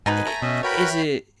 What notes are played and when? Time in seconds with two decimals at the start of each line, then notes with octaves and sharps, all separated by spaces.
0.06 G#2 B2 D#4 B4 G#5
0.27 A3 A#5
0.42 B2 C#4 D#5 E5
0.63 F#4 A#4 B4 C#5 G5 B5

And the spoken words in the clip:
Is it?